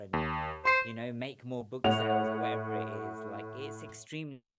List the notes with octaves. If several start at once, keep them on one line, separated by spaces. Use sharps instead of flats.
D#2
C5 C6 C7
A2 C#5 F#5 F7